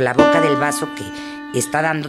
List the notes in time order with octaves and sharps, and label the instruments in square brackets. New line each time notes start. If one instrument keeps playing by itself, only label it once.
[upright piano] D4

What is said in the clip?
la boca del vaso que está dando,